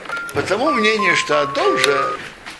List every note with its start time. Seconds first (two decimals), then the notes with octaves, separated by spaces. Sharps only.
0.12 F6
0.66 D6
0.99 C6
1.32 C#6
1.65 G4 C5 D6
1.92 D6
1.98 D#6